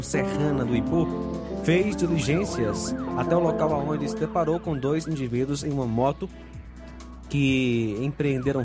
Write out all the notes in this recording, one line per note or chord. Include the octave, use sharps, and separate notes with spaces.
G3
D4
D2
C3
F3
A3
E3
G3
G3
D4
G2
E3
F3
A3
C3
F3
E3
A3
F3
A3
A3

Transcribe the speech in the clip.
serrana do Ipu, fez diligências até o local onde se deparou com dois indivíduos em uma moto que empreenderam